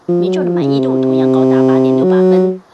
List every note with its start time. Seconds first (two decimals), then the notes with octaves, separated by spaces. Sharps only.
0.09 F3
0.26 F#3
0.44 F3
0.62 C#3
0.79 C3
2.04 F#3